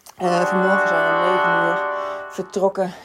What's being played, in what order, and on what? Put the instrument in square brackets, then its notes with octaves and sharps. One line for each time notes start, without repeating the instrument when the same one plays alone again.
[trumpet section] G#3 D4 F#4 G4 E5 C#6